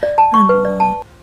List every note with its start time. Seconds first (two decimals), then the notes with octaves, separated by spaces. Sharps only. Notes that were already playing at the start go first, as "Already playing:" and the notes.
0.03 D5
0.18 A5
0.34 C#6
0.49 B4
0.65 D5
0.80 A5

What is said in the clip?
あの